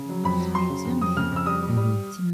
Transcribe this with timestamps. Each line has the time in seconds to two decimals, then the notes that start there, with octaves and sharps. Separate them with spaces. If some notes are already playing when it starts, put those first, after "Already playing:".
Already playing: C#3
0.09 F#3
0.24 F2 B5
0.40 F#3
0.55 F#3 C6
0.70 C#3
0.85 F2
1.01 F2 D#6
1.16 C#3 F6
1.31 F2
1.36 E6
1.46 G3 D#6
1.62 G3
1.77 G3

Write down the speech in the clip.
en la misma dirección de él. Ujú, Sí, me